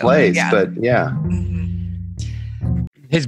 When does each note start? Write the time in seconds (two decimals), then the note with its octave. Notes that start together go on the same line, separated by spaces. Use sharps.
0.06 F3 G#3 C#4
0.92 C3
1.12 D#3 G#3
1.24 C2 F#2 F3
2.17 D1
2.61 A#1 D#2 B2 F3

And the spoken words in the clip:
place, yeah. but yeah, Mhm. His